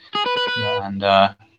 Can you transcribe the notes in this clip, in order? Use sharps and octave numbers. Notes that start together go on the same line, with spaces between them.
G#4
B4
B4
B4